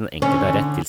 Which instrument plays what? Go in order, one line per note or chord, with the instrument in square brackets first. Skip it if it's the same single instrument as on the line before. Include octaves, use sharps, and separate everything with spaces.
[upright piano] D3 [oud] C#4
[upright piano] D3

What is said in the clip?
den enkelte har rett til